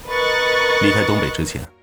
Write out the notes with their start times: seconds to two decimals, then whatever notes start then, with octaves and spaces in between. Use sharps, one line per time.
0.11 A#4 B4 D#5 C#6 F#6 A6